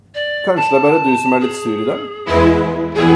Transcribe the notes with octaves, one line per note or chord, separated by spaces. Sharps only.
D5
A5
G#4